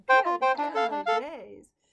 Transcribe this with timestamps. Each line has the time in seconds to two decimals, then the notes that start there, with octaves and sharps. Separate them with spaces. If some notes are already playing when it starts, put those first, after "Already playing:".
0.09 C5 G5
0.25 F4
0.42 C5 G5
0.58 D4
0.75 A4 F5
0.91 D4
1.06 A4 F5